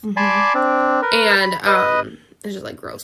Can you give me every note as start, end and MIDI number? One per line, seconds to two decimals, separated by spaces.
0.17 0.53 74
0.17 0.53 80
0.17 0.53 81
0.17 0.53 83
0.17 0.53 84
0.17 0.53 86
0.55 1.01 60
0.55 1.01 62
1.02 1.34 70
1.02 1.34 71
1.40 1.57 83
1.66 2.00 71
1.66 2.00 75
1.66 2.00 87